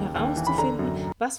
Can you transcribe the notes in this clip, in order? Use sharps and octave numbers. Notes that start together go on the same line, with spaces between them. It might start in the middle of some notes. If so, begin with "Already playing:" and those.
Already playing: D#2 C#3
D#2
E3
B5
D3 A#5
F#2